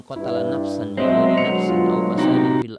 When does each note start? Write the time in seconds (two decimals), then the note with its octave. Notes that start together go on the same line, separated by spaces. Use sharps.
0.16 G2 E4
0.97 B2 F#3 G#3 C4 D#5 E5
1.37 D2 B2 F#3 C#7 F7
1.69 F4
2.18 C3 D#4 F#4 G4